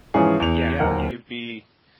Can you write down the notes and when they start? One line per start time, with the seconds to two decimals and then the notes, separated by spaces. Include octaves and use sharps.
0.14 G#2 E3 F3 C#4 G#4
0.40 E2 F7
0.79 D1 D#2 A#4 F#5